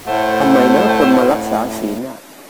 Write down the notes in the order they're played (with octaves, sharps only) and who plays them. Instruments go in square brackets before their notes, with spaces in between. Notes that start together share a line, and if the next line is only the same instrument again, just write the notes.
[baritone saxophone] A2 [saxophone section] A3 C5 [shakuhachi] F#5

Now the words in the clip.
ทำไมนะ คนมารักษาศีลอะ